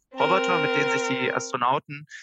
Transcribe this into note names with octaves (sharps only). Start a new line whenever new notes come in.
C4 A#4